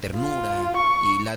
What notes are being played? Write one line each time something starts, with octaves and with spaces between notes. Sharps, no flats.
F4
C#6